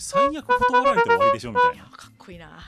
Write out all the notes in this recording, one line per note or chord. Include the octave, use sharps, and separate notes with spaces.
C#5
B4
B4
B4
C#5
A#4
A#4
C#5
B4